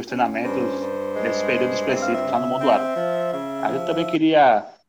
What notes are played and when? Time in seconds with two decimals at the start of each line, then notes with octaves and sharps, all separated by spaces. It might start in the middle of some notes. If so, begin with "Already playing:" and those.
0.08 C#4
0.44 G2 C5
0.80 G2
1.16 G#3
1.52 G2
1.88 C4 E5
2.00 F5
2.12 E5
2.24 C#3
2.60 C4
2.95 F3
3.32 C#3 E5
3.68 F3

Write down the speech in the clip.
os treinamentos nesse período específico lá no mundo árabe. A gente também queria,